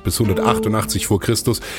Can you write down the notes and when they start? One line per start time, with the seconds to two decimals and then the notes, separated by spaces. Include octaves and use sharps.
0.24 A3 D#4